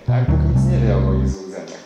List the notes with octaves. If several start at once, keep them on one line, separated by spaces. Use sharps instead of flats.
B2
D2 A#2 F#3
C2 C3 G3 A3